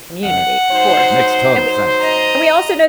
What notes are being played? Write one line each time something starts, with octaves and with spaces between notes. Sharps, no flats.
F#5
F#3 D#4 C5
D#5 A#5